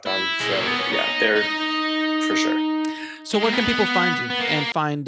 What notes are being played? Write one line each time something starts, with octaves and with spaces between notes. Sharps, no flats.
E4
G#3
A#3
B3
C#4
D#4
D#4
G#3
A#3
B3
B3
A#3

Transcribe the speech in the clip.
done. So yeah, they're for sure. so where can people find you and find